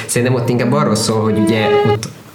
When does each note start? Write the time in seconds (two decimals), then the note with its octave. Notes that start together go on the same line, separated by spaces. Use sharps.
0.16 A#2
0.52 G#3
0.99 A#3
1.28 E4
1.61 G#4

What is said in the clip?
Szerintem ott inkább arról szól, hogy ugye ott,